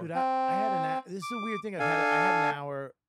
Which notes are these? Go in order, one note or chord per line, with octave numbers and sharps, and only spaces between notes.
C4
D6
D4 A4 F5 G#5